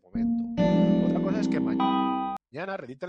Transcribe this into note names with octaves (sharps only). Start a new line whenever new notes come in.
A#3
E1 F3 G3 G#3 D4
C2
G5 B5 D#6